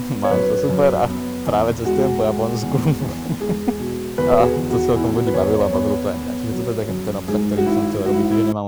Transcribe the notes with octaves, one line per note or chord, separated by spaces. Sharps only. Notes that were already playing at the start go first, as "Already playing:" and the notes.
Already playing: B3
C#5
F#2 B4
F#2
B3
E2
G#3 F#4
G#3
E2
E2
G#3 G#4
B2
E2 B4
F#4
G#4
E2
F#4
E2 E4
F#4
B4
E2 C#5
C#5
B3 C#5
B3
F#3
F#2
G#2 G#4
F#4
G#1 E4
G#2 F#4
E4
E4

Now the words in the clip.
mám sa super a práve cestujem po Japonsku. a to celkom ľudí bavilo a bavilo to aj mňa. Čiže toto je ten, ten obsah, ktorý by som chcel robiť. Čiže nemám